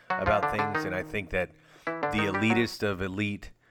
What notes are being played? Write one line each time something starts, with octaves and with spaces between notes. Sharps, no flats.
F#3 F#4
F3 F4
D3 D4
D3 D4
D#3 D#4
E3 E4
D3 D4
D#3 D#4
G3 G4
F#3 F#4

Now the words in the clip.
about things, and I think that the elitist of elite